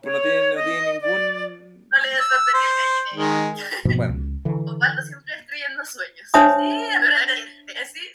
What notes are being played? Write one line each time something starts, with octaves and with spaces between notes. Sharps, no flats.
C#5
D#5
D5
E6
C5
D#3 G#3
G#2 B2 F3 A#3
C#2
D3 E3
D4 C5 C#5 E5 A5 D#6